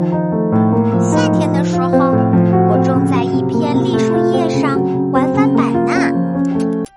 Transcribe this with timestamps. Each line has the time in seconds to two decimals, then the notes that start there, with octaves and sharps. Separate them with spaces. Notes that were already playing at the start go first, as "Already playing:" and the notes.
Already playing: D#3 F3
0.12 D#4
0.32 A3
0.52 A2
0.72 A#3
0.93 F3
1.12 D#4
1.33 F3
1.53 F3
1.73 F4
1.93 C4
2.13 A2
2.33 F3
2.53 F#4
2.74 C4
2.93 C#3
3.13 F#3
3.33 C3
3.54 A#3
3.74 C3
3.93 A3
4.14 F4
4.34 C4
4.54 C#3
4.75 F#3
4.94 C#3
5.15 C4
5.34 C#3
5.55 A#3
5.74 F4
5.95 C#4
6.15 F3
6.35 C#4
6.55 A3